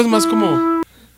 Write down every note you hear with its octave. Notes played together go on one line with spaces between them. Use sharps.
E4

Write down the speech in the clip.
es más como.